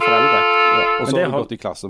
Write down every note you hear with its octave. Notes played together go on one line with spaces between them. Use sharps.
F4 A4